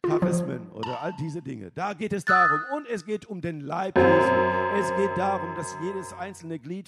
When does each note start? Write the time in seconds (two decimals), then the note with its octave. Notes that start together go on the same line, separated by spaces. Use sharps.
0.04 F4
0.22 F3
0.83 A5
2.27 D#6 E6 F#6 A6
3.96 F#2 C4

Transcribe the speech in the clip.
Charismen oder all diese Dinge. Da geht es darum. Und es geht um den Leib Jesu. Es geht darum, dass jedes einzelne Glied